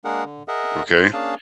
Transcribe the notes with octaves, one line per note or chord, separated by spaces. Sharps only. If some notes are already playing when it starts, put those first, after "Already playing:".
G#3 A#3 D4 G#4 A#4 F#5
D3
G#4 A#4 D#5 E5 F#5
C5
A#3 C#4 D4 G#4 F5 A5